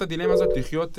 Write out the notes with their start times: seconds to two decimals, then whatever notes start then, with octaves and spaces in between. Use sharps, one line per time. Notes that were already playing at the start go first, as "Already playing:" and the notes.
0.23 A4
0.26 G#4
0.29 B4
0.31 D5
0.34 F#4